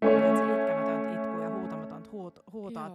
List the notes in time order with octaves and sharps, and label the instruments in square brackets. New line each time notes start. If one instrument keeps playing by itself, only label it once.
[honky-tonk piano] A3 C#4 C#5